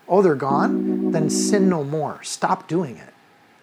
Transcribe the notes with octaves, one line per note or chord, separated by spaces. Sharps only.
G3 B3 D#4 F#4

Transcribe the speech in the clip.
Oh, they're gone? Then sin no more. Stop doing it.